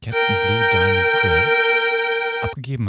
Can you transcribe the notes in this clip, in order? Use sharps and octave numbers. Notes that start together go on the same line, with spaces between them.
A#4 G5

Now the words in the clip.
Captain Blue Diamond Krell, abgegeben